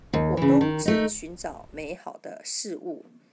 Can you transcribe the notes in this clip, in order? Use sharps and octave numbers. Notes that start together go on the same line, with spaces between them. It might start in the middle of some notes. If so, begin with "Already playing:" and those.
D#2
C#3 E3
D#3
A3 D#4